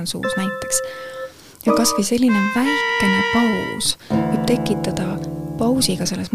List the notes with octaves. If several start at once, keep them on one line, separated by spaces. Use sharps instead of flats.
C5 E6 A6
D#4 A#4 D5 B5 D6 D#6
C5
A#4 B5
D2 E3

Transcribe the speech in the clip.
on suus näiteks. Ja kas või selline väikene paus võib tekitada pausiga selles